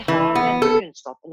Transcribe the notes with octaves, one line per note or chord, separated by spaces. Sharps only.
E3
B3
A4